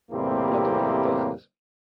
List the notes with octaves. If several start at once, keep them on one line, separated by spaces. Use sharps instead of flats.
E2 A2 C3 G3 A#3 C4